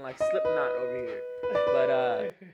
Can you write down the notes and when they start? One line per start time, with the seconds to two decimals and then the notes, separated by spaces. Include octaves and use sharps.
0.20 D#5
0.45 B4
1.43 B4
1.55 D5
1.67 B4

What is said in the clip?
like Slipknot over here. But uh